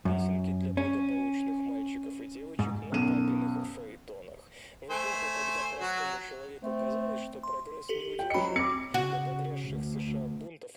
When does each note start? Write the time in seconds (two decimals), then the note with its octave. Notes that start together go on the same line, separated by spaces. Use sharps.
0.05 F#2
0.77 C#4
2.59 G#2
2.92 B1 F#2 D#7 E7
4.90 A3 C5 G#5
5.81 F#3 F#4
6.63 A3 C4
7.43 C6
7.89 G4 A4 F#7
8.19 G5
8.30 F#3 D#5 B5 C#7
8.56 C4 D6 C#7
8.94 C#3 F#4
9.70 D2